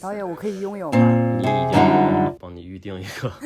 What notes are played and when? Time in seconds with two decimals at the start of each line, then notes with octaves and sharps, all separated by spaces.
0.92 A#2 C4
1.43 C3 G#4
1.73 F#2 D3 G3 D#4 F4 F#5